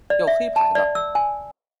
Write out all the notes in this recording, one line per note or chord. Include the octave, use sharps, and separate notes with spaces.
D5
E5
A5
D5
E6
G#5